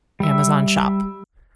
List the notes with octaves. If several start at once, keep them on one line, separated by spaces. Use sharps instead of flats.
G3 E5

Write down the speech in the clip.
Amazon shop.